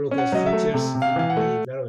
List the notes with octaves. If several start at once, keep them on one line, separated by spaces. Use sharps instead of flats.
C#4
F#5
F#3 D#5
E5
A3
C3
C3
F5
E3 F5
F#5
A3